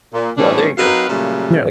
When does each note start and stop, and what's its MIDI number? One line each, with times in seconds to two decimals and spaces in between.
0.13 0.31 46
0.38 0.68 45
0.38 0.68 52
0.38 0.68 55
0.38 0.68 59
0.38 0.68 61
0.38 0.68 62
0.78 1.05 54
0.78 1.05 60
0.78 1.05 63
0.78 1.05 70
0.78 1.05 71
0.78 1.05 77
1.08 1.59 46
1.08 1.59 49
1.08 1.59 54
1.08 1.59 55
1.08 1.59 57
1.08 1.59 58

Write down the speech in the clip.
No, there you go. Yeah. A